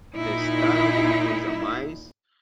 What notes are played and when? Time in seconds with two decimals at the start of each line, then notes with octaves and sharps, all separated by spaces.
0.17 A#2 D#4 E4